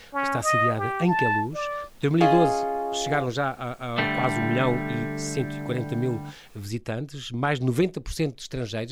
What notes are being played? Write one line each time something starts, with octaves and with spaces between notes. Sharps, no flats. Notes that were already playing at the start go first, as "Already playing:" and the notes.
C#4
D#5
G4
A5
D5
C#4 F4 G#4 D#5
D3 G3 A3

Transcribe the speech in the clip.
que está sediada em Queluz. Em 2012 chegaram já a, a, quase 1 milhão e 140 mil visitantes, mais de 90% de estrangeiros.